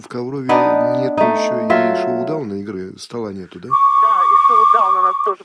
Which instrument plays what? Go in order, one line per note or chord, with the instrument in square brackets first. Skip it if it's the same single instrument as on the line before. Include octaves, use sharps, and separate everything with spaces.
[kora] B3 D4 D#4
A3 D#4
F#3 F4 E5
[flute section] C#6 D6